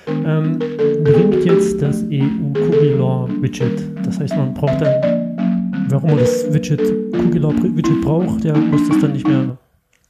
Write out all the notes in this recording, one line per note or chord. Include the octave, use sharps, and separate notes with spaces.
D#3 G#3 B3 D4 A#4
G3 B3 D4
A#4
D3 F3 A#3 D4 A4
A4
D#3 F#3 B3 G#4
F#4
F#3 A3 D4 G4
F3 A3 D4
F3 A3 C#4
D#3 G#3 B3 G#4
A4
F#3 A#3 C#4
G3 A#3 D4
D#3 G3 A#3 C#4 A#4
F#3 A3 C4
G3 B3 D4 E5
D3 F3 G#3 C4 E5
D#5
F3 A#3 D4 D5
F#3 A#3 C#4
D#3 G3 C4
F3 A#3 D4 A#4
B4
A#4
F#3 A#3 D4
G3 A#3 D4 A4
F3 A#3 C#4 F4
F#3 A#3 D4
F#3 A3 C4 E4
E3 A3 C4
F3 A#3 C#4 D#4
D4
E3 G3 C4 D#4
E3 G3 C4 D#4